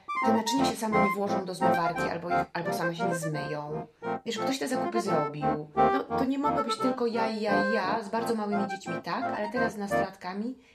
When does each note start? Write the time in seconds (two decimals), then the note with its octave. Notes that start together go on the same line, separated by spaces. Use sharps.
0.09 D6
0.16 C6
0.23 A2 A3 C4 A#5
0.34 A#5
0.46 A#5
0.58 F2 D3 F3 A3 C4
0.91 F2 D3 F3 A3 C4 C6
1.26 A2 F3 A3 C4
1.61 A2 F3 A3 C4 A#5
1.73 G5
1.84 F5
1.95 D#2 D3 F3 C4 G5
2.30 D#2 D3 F3 C4 F5
2.65 C3 G3 A#3 D5
2.82 C5
2.99 C3 G3 A#3 A#4
3.11 C5
3.22 D5
3.34 D2 C3 F3 A#3 C5
3.68 D2 C3 F3 A#3
4.03 A#2 F3 A3 C4 A#4
4.37 A#2 F3 A3 C4 A4
4.72 A#2 F3 A3 C4
4.84 F4
4.94 F4
5.06 A#2 F3 A3 C4 A4
5.41 D#2 D#3 A3 C4
5.76 D#2 D#3 A3 C4 G4
6.10 F2 D#3 A#3
6.44 F2 D#3 A#3 A4
6.57 A4
6.68 A4
6.79 C3 G3 C4 A4
7.14 C3 G3 C4 A#4
7.48 G2 D3 F3 A#3 C5
7.83 G2 D3 F3 A#3
8.18 A#2 F3 A3 C4
8.52 A#2 F3 A3 C4 F5
8.69 G5
8.86 A#2 A3 C4 G5
9.21 A#2 A3 C4 F5
9.33 A5
9.44 A#5
9.56 F2 D#3 A#3 C5
9.90 F2 D#3 A#3 D5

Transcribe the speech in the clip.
te naczynia się same nie włożą do zmywarki albo, ich, albo same się nie zmyją. Wiesz, ktoś te zakupy zrobił. No to nie mogę być tylko ja i ja i ja, z bardzo małymi dziećmi tak, ale teraz z nastolatkami